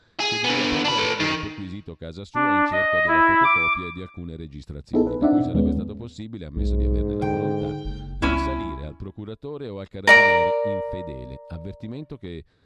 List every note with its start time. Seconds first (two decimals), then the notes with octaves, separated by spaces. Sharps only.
0.20 G#4
0.45 D3 B3
0.84 D4 B5
0.98 A4 B4
1.20 D#3
2.34 D4
2.72 D#5
3.08 E4
3.44 D6
4.94 B3 D#4 E4 G#4 A4
5.07 B4
5.22 C4 D4 D#4 D5 E5 F#5
5.38 B2
5.54 D#2 G#3 B3 C#4
6.56 B1 G#2
7.22 D3 G5
7.85 F#1
8.22 C#2 C#4 E4
10.07 A#4 D5 A#5